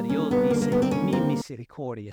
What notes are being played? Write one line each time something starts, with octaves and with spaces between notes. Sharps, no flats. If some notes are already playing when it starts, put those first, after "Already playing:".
Already playing: G3 A#3
D3 C#4
G3 A#3 B3
D3 A#3
A#3
G3 A#3 B3
C4
D3 C#4
G3 A#3 C4